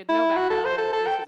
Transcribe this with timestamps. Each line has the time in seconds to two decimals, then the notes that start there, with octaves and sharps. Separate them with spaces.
0.09 E4
0.36 F#4
0.50 A4
0.65 C5
0.78 A4
0.93 A4
1.07 G5